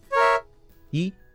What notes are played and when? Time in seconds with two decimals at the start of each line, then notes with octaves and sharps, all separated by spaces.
0.12 C#5
0.16 A#4
0.20 E5